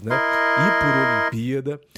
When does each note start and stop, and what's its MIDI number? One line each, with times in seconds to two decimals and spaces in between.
0.10 1.28 64
0.10 1.28 70
0.10 1.28 75
0.10 1.28 84